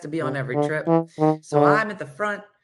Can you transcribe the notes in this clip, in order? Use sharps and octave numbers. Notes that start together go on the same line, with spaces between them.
C3
D3
E3
D#3
D3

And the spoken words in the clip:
to be on every trip. So I'm at the front